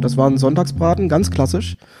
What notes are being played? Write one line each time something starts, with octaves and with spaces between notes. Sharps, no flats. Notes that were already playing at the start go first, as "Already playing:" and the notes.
Already playing: C#3 A#3
C#3
F2
F2